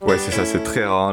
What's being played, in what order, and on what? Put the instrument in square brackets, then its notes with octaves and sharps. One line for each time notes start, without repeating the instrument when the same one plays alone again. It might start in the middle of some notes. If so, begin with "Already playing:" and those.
Already playing: [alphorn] G3
[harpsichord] B3 D4
[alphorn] A3 [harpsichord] C#4 E4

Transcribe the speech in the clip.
Ouais, c'est ça, c'est très rare.